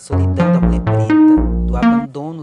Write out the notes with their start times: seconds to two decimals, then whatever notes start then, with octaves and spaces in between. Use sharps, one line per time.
0.12 F#2
0.40 F3
0.63 A#1
0.87 A2
1.10 D#4
1.37 A#1
1.82 A#3